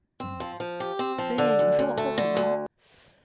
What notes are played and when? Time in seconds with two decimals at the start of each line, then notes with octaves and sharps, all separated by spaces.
0.20 C4
0.40 F3
0.60 F3
0.80 G4
0.99 C4
1.18 F3
1.38 D3
1.59 D2
1.79 D2
1.97 A3
2.18 D3
2.37 D2